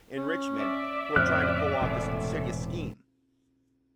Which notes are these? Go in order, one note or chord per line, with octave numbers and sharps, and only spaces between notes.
C#4
D5 E5
F2 A2 C#3 C4 F6 F#6
E1 A2 C3 A3